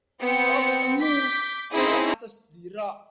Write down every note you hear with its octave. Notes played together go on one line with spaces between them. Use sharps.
B3 C4 G5 C#7
D6 G6 B6
C4 C#4 D#4 E4 G#4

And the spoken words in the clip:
Oh ketemu 300 dirok.